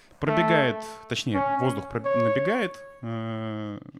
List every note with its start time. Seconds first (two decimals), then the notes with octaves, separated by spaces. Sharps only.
0.28 A3
1.34 C#4
2.05 C#5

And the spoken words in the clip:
пробегает, точнее, воздух набегает э,